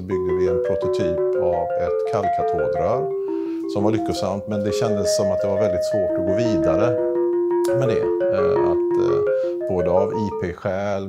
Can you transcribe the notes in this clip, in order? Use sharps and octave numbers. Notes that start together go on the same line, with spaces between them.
F#4
F#4
B4
D5
F#4
D5
F#4
C5
F5
C5
A4
F5
F5
A4
C5
F5
G4
G4
E4
E4
G4
E4
F5
C5
C5
C5
G#4
D#5
D#5
D#5
C5
D#5
D#5
D#5
E4
D#5
E4
D#5
B4
F4
F4
F4
F4
C#5
A4
F4
C#5
G#4
F4
F4
F4
G#4
C5
F4
D#5
C#5
A4
A#5
A4